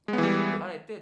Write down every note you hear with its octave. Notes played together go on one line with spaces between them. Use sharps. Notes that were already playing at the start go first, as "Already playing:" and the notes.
E3 G3 G#3 B3